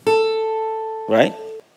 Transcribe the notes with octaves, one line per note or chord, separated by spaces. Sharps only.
A4